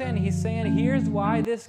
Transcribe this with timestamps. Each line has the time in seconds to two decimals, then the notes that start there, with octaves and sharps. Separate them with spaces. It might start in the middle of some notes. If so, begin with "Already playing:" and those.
0.01 F#2 D3 F3
0.63 E3 A3 C#4
1.24 E3 A3 D4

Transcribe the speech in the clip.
in. He's saying, here's why this